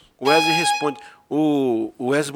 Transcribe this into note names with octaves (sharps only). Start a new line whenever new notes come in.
G#5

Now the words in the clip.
O Wesley responde, o, o Wesley